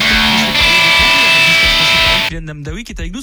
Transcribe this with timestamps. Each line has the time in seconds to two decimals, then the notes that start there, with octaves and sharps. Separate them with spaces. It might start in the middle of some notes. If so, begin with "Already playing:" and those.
0.01 D2
0.56 D4 E4